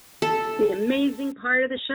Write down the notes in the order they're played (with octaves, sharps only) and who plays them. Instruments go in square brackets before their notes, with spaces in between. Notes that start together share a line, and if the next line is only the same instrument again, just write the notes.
[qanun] A4